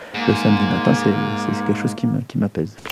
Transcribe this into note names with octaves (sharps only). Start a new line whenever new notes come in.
G#2 A#3